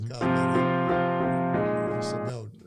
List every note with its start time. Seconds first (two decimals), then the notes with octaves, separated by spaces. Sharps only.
0.21 C3 F3 C4 F4
0.54 C3 F3 C4 F4
0.87 C3 F3 C4 F4
1.20 C3 F3 C4 F4
1.53 A#2 G#3 D#4 G#4
1.87 A#2 G#3 D#4 G#4